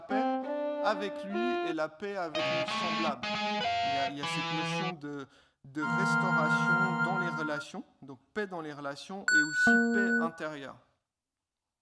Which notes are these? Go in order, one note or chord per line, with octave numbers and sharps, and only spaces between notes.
C4
D4
D4
F4
C#4 D#5
G#3 A3
G#3
G#3
B4 F5
E3
D#3 E3 A#3 A#5 C6 F6
F#6
A#3